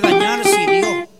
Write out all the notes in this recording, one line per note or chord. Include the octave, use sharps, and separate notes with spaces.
F4
G4
G#4
G4
G#4
G4
F4